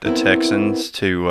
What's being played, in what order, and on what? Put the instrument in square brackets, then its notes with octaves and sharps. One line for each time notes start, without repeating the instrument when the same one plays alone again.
[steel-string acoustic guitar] B3 C4 E4 A#4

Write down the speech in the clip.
the Texans to